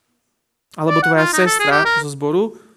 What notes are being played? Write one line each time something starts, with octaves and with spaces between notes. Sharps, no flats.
D5
F#5
F4
D#4
A4
G#4
G4
A#4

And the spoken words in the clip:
Alebo tvoja sestra zo zboru,